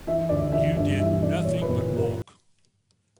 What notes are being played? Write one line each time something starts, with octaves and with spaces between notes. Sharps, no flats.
E3 E5
D2 D5
E3 E5
G2 E5
E3 E5
E3 D5
A#2 C#5
B4
A#2
A#2
A#4